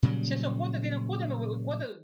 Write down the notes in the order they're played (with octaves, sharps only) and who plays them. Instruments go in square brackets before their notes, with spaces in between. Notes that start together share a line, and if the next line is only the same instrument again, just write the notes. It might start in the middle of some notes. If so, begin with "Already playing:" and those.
[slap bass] A#2 C#3 F#3 G3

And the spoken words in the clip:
Ya esos cuatro tienen cuatro, cuatro